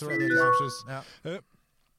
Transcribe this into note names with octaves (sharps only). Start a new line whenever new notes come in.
E4 B6
A6
B4 F#6
C#6